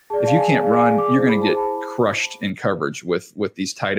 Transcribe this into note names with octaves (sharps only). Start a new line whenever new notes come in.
G#4 D5 A5
F5
G#5
G#4 D5 F5
G#5
F5
D6
E4 G#4 C5
B5
A5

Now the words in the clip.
if you can't run, you're going to get crushed in coverage with with these tight